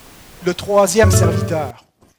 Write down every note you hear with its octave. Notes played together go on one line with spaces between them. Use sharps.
F#2
A2
G2